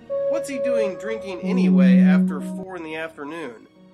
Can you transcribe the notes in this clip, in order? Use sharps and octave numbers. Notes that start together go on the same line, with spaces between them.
C#5
F#3
D#4